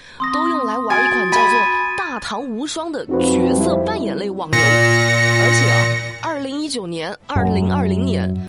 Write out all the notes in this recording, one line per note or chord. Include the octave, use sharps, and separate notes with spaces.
C4 C6 D#6 A#6
F#4 G#5 A6 D7
G#5 B5 G#6 A6 D#7
F2 C4 D#4 F#4 B4
G3 E4
A#2 A#6 C#7
F#2